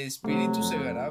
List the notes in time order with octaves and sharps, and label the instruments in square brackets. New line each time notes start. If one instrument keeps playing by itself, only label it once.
[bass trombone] C3 [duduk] F#3 [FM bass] A3
[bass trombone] F2